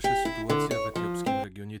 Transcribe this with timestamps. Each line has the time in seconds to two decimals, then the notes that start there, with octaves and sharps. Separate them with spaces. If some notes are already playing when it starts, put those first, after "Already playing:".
0.04 G4
0.25 E4
0.50 D3
0.71 C#5
0.96 F3
1.26 C4